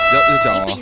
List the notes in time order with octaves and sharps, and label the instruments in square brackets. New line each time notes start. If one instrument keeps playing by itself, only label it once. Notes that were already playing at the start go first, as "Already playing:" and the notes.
Already playing: [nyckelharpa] E5